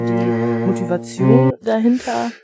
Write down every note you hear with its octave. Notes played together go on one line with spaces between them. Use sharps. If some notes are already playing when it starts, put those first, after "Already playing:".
Already playing: A#2
C3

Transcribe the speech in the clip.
die Motivation dahinter?